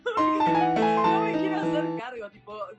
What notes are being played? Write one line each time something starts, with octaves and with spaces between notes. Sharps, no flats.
D#4 C6
A5
E3
G#5
F#5
A3
G#5
C6
E3 A5
D#4
E3